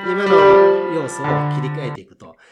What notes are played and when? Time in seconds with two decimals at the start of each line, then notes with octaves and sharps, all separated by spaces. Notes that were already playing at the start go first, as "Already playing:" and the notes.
Already playing: G3
0.26 G3
0.38 G3
0.49 F3
1.24 D3